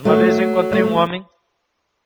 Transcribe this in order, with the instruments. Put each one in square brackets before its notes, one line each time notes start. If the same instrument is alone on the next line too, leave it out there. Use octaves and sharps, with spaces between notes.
[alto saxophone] F#3 [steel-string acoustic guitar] A3
[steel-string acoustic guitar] A3